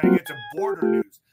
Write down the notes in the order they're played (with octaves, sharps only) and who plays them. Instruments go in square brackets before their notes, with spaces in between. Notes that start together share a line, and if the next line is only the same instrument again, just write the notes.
[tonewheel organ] F#3 G3 A#3 C4 F4 F#4
G#5
G4
A3 F4 G4